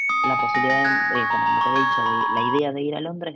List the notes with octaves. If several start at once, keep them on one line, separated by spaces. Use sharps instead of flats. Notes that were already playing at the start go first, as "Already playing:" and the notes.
Already playing: C#7
D#6
G#5
G#5
G#5 A#6
G#5 A#6
F#6 G#6
F#6
C#6
A#5
A#5
C#6
C#6 G#6
C#6
B5
B5
B5